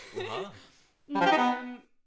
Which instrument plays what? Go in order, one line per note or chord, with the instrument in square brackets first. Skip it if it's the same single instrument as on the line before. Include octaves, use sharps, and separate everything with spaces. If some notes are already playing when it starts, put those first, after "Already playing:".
[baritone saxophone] G3
F3
G4
D#4
B3